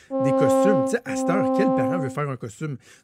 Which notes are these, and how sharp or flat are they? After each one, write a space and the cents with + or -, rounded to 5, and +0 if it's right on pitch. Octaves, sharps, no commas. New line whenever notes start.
C4 +30
C4 +5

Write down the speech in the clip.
des costumes. Tu sais, à cette heure, quel parent veut faire un costume?